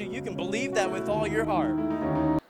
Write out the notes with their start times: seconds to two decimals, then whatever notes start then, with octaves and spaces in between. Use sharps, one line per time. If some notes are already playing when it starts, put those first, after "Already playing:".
Already playing: C#2 B2 F#3
0.12 C#2
0.35 C#4
0.59 B2
0.73 F#4
0.83 A3 E4
1.07 D#2
1.30 D#4
1.54 D#3
1.78 A3 E4
1.90 D#4
2.01 D#2 C#4
2.15 D#4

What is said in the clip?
you, you can believe that with all your heart.